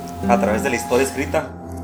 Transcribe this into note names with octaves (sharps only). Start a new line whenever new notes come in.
G3
G#5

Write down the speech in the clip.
a través de la historia escrita,